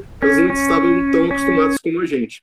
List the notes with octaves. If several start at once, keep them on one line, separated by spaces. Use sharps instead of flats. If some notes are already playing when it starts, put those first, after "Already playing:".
C#4
C#4
C#4